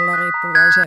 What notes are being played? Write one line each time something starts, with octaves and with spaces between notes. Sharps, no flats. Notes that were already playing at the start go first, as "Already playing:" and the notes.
Already playing: D#6 B6
F#6
A#5
F#6 G#6